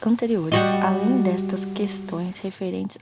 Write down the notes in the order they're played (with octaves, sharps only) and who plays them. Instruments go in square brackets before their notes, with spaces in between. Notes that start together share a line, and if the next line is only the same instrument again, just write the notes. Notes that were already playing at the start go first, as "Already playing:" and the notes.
[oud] G3 F#4 D#5